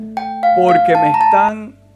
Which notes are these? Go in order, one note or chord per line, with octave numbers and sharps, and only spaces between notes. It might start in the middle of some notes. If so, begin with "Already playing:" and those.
Already playing: A3
G5
F5
F5
A5
A#5
A5